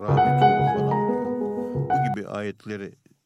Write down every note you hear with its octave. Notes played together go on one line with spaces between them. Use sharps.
C#2
F#5
B3
G#3 F#5
C#2
G#5
G#3
G#3 A#5
B3
B3
G#3
B3
C#2
F#5